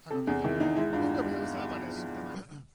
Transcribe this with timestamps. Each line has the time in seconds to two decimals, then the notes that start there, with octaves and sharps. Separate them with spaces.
0.10 C3 A4
0.27 E2 G#4
0.44 D#3 E4
0.56 E4
0.60 E2 D#4
0.76 G#3 E4
0.93 G2 F4